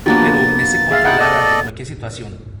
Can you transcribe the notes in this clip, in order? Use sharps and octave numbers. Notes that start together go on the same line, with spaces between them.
F3 A#3 B3 D4 F#4 G4 A6
G#4 E5 F5
D#4 E4 F#5 G5
A4 D5 D#5